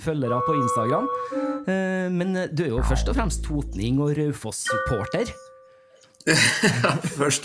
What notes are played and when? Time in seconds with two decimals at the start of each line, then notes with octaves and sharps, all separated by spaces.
0.25 B4 C#6 E6
1.31 C#4 D4 C5 E6
2.77 A1
4.65 C5 D6 F#6 A#6 G7